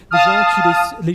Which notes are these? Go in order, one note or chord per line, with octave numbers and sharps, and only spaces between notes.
F5 A5 D#6 F6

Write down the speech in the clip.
des gens qui les,